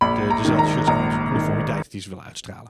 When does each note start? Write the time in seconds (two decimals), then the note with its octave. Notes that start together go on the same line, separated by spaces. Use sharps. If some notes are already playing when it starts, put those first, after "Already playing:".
0.01 A#1 B5
0.30 A#5
0.45 G#2 D#3
0.59 A#5
0.87 A#1 A#5
1.32 G#2 D#3